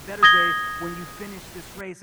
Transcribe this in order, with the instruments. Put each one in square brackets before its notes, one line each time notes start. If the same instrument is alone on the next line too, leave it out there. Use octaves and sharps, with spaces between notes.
[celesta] D#6 G#6 A#6 G7